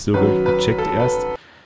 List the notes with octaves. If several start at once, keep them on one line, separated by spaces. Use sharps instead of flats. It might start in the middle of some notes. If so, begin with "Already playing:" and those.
F#2 D#3 F#3 B4
B4
A4
B4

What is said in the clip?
so wirklich gecheckt erst.